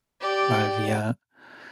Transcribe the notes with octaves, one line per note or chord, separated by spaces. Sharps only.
G4 D5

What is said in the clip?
weil wir